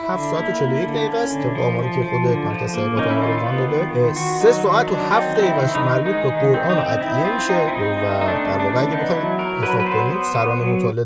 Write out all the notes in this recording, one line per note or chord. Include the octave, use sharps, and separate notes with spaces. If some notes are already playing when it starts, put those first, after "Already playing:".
Already playing: E4
D3
A#3 E4
A#3
D3
C#4
D3
F3
F3
F3
D3
F3
A#3
C#4 D#4
E4
D#3 F4
B3
D#3
D#3
D#3 F#4
F#3 D#4
D#3
F#3 D4
C4 D#4
C4
E4
D#3
D#4
D#3
G#3 D#4
D#3
C4
D#4
C4
C4 E4
C4 F4
C4 D#4
E4
C4 D#4
A3 D#4
A3 D#4
D4
C#3
D4
E3
B3 D#4
F#3 E4
F#3 A#4
F#3 B4
B4
B3 C5
B3
B3
F#3